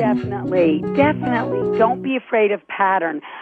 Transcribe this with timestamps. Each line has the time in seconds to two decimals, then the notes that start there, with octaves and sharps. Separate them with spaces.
0.04 B3 F#4
0.23 B2
0.43 D#3 C#4
0.53 C#4
0.63 F#3 D#4
0.82 F#3 G#4
1.02 B2
1.21 D#4 F#5
1.32 D#5
1.42 F#4 C#5
1.52 B4
1.61 F#3 G#4
1.82 F#3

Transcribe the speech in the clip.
Definitely. Definitely. Don't be afraid of pattern.